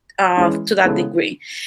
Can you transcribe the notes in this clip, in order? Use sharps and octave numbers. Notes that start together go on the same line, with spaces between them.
E3 G#3 C#4 E4
C#3 G#3 B3 E4 A4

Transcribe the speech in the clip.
uh, to that degree.